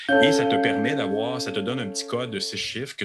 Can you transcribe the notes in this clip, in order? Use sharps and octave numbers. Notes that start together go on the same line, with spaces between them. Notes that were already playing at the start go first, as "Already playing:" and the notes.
C#4 A4 F5 G6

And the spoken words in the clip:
et ça te permet d'avoir, ça te donne un petit code de six chiffres que